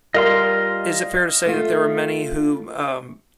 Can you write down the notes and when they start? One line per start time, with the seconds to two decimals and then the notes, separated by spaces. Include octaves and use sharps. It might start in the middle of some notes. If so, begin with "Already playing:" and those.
0.14 G3 F4 A#4 D#5 F5 C6
1.46 A3 F4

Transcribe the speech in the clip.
Is it fair to say that there were many who um,